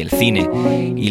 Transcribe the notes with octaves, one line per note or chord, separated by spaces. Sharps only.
F#3 C#4
D#4
B2
C#4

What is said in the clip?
el cine. Y